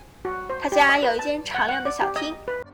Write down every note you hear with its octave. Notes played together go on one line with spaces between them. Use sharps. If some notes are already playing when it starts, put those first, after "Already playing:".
F#4
C5
G4
D#5
B4
A5
F#5
F#5
D5
G4
D#5
B4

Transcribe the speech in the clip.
他家有一间敞亮的小厅，